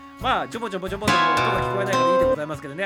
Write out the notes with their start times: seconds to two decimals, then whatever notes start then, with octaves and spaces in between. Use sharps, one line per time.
1.07 B3 E4 F4 C#5 E5 G#5
1.37 B2
1.93 C4